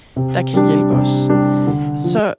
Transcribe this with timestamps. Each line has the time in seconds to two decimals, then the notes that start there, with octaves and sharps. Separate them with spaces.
0.16 C3
0.54 G3 D4
0.92 C3
1.30 G3 D4
1.67 D3
2.04 F3